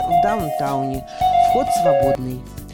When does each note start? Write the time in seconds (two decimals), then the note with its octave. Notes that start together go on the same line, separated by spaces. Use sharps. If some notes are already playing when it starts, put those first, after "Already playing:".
Already playing: F#5
0.11 F5
0.28 D#5
1.21 F#5
1.33 F5
1.50 F#5
1.68 F5
1.86 C#5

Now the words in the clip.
в Даунтауне. Вход свободный.